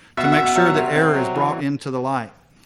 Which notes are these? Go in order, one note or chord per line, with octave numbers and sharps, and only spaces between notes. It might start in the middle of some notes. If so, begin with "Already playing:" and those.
B2 E5
F#5
B2 E5
F#5
F#3 E5
F#5
C3
C4
F#3
E3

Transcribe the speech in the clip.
to make sure that error is brought into the light.